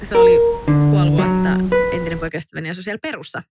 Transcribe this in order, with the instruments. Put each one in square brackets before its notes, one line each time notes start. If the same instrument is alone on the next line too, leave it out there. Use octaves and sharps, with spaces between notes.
[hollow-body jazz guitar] A#4
D3
F#3
B4